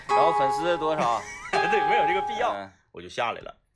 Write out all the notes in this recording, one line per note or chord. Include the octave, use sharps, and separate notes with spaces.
G#4 B5 C#6
G4 G#4 G#5